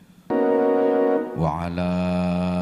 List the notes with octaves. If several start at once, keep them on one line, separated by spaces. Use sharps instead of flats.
A#3 B3 C#4 D#4 F#4 A#4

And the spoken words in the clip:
wa ala